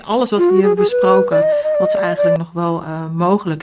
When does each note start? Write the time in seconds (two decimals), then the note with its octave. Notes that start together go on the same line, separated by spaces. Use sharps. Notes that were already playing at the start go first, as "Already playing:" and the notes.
0.38 F4
0.50 F#4
0.63 G#4
0.77 G#4
0.91 B4
1.32 D5
1.42 D#5
1.52 D5
1.64 D#5
1.75 D5
1.85 D#5
1.96 D5
2.06 D#5
2.17 D5